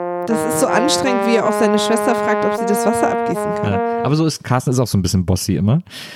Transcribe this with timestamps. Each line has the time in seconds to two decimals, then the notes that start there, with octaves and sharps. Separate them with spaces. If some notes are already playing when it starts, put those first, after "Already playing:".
Already playing: F3
0.29 D#3
0.67 F3
1.05 G3
1.43 G#3
2.57 A#3
3.34 G#3
3.71 A#3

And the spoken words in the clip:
das ist so anstrengend, wie er auch seine Schwester fragt, ob sie das Wasser abgießen kann. Ja, aber so ist Carsten ist auch so ein bisschen bossy immer.